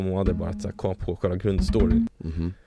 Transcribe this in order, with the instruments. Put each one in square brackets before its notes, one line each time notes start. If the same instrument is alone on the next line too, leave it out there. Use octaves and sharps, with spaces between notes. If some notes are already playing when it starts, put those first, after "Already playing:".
[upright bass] G#3
F#3
G#3
A#3
A#3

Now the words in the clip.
månader bara att så här, komma på själva grundstoryn Mhm.